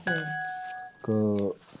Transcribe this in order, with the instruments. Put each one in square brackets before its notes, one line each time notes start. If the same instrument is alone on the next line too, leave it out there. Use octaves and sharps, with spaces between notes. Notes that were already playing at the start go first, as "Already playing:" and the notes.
[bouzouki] F#5 [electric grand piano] G#6